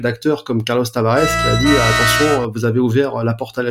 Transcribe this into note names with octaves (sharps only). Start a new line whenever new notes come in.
A#1 E4 E5 B6
D#4 F#4 E5